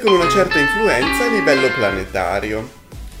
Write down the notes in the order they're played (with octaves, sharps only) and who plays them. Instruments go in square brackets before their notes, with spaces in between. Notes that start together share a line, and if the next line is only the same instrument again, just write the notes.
[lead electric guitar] C6
C3 G#4
A4
C#4 G4
F4 C5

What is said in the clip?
con una certa influenza a livello planetario.